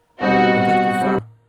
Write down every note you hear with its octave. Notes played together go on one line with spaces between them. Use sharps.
B2 G3 C4 D#4 F#4
F#4
B2 G3 C4 D#4